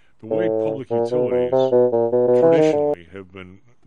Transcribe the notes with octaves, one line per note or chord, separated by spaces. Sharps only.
A2
A#2
B2
B2
C3
B2
A#2
B2
B2
E3
D#3
D3